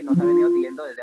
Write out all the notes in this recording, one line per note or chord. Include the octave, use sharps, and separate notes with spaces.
C#4
F3
F4